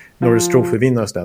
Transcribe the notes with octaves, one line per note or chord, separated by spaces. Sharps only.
F3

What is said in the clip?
Norris Trophy-vinnare där.